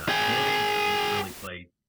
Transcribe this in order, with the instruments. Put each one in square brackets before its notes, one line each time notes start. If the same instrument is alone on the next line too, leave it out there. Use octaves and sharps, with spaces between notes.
[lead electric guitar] G#4 G5